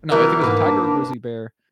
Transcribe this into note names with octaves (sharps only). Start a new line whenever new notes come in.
B2 E3 G3 A#4
G#2 A#3 B4
D4